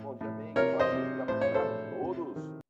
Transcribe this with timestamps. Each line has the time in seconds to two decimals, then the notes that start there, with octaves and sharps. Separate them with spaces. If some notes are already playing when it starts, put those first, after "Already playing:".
Already playing: A2
0.21 A2
0.56 C3 A#4 C#5
0.80 C5 D#5
0.92 C3
1.28 A2 C5
1.41 C#5
1.54 A4 C5
1.65 A2
2.00 C3
2.36 D#3